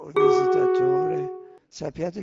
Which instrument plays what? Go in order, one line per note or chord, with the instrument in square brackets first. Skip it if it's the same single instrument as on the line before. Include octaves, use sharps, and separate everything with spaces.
[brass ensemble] F#4 [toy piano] G#4 D6